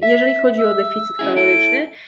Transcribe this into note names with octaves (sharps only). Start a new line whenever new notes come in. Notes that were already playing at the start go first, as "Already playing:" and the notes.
E5 B6
E6
C#4 E4 G#4
E4 A4 D7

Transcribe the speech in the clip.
Jeżeli chodzi o deficyt kaloryczny,